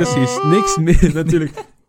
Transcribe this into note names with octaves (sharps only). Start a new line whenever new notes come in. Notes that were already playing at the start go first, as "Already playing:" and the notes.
B3
G4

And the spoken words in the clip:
Precies, niks meer natuurlijk.